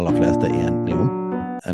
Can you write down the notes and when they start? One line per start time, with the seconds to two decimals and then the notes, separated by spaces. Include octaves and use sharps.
0.09 A#2 D4
0.50 A#2
0.91 F#3
1.32 B3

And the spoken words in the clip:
aller fleste er enige om eh,